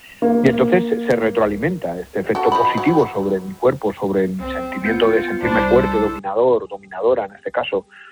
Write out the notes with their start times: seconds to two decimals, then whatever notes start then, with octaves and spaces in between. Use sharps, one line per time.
0.22 A#3
2.35 F#4 A4
2.52 F3 D#5 B5
2.78 F#3
4.39 C4
4.85 B3 F4 G6 C#7
5.42 C2 D4 E4 C5
5.76 A4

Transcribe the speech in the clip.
Y entonces se retroalimenta este efecto positivo sobre mi cuerpo, sobre mi sentimiento de sentirme fuerte, dominador, dominadora en este caso,